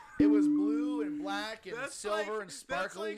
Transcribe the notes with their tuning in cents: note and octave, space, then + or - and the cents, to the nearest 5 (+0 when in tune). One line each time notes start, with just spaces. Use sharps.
D4 +15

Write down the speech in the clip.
It was blue and black and That's silver like, and sparkling.